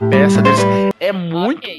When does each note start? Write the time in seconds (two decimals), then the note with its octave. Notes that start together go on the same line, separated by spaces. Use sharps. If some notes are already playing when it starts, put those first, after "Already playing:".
Already playing: A2 G4
0.13 G3
0.35 A2
0.45 C5
0.58 G3 B4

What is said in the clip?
peça deles, é muito Ok.